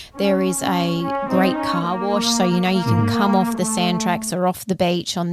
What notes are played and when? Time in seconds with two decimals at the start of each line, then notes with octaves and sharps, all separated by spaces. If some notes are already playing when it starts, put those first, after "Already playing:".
0.15 C#4
0.59 C#4
1.02 C#4
1.30 C4 D#4
1.59 C#4
1.88 A#3
2.73 A#3
3.59 A3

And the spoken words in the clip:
There is a great car wash. So, you know, you can come off the sand tracks or off the beach on